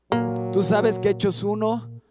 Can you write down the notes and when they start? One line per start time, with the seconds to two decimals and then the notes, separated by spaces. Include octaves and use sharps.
0.12 A#2 F#3 A#3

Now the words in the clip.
Tú sabes que Hechos 1